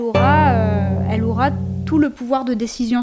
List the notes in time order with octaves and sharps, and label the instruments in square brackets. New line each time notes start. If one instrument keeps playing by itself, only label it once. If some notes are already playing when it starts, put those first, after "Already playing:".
[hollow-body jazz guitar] C2 F#2 D5 A5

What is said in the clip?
aura, euh, elle aura tout le pouvoir de décision